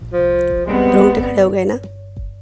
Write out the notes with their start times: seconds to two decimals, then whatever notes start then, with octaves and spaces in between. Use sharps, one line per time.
0.13 F3
0.66 G3 G#3 B3 C4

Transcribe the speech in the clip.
रोंगटे खड़े हो गए ना?